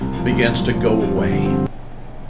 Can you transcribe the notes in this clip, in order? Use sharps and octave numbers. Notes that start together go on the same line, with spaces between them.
C2
F3
C2
A#2
C2
F3
C4
G3
G2
D3
C4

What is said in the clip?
begins to go away.